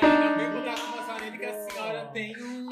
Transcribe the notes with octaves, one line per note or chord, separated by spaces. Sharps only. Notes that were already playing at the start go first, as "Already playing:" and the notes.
D4 D#4